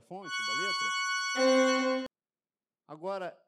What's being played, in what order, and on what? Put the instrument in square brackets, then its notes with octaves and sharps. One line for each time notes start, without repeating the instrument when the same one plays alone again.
[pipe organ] C#6 F#6
[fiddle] C4